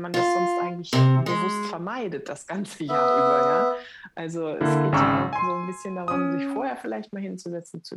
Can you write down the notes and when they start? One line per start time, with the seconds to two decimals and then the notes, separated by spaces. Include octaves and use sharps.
0.14 F4
0.93 C3
1.26 G#3
2.89 B3 E5
4.61 D3 A#3 E4
4.92 G#1 C#3 G5 A#5 C#6 E6
5.33 G#5 C6
6.08 C#4 D#6